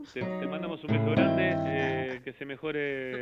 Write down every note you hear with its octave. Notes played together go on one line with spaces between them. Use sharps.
F#3 D#4
A2 C#3
G2 D#3 C4 E4 G5